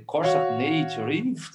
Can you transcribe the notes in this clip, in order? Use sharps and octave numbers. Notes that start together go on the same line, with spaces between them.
F#4 C#5 F5